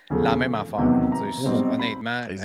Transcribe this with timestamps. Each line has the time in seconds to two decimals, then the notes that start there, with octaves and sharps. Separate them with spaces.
0.10 E2 C#3 F3 A3
0.78 E2 C3 D#3 F#3 B3
1.12 A#5
1.46 B2 G3 C4 D#4
1.80 B5